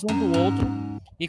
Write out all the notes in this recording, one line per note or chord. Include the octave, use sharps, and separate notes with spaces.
F#2
G#2